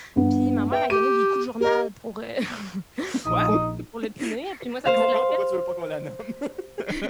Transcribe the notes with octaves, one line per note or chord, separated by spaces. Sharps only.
G2 B3
B4 E5 G5
G4 D#7
G4 A#4 D#5
A#1 D#4 D#6
C5 F5